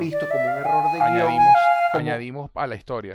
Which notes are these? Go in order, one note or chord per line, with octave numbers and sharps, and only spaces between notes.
D5
E5
F5
G#5
G#5
F5
G#5
F5